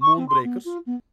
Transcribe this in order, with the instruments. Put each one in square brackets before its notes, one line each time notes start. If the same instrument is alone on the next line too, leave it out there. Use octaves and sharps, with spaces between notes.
[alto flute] C#6
C4
C6
B3
F4
B3